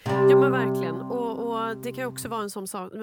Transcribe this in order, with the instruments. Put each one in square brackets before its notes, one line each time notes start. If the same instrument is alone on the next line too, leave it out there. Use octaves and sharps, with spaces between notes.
[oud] C3 G3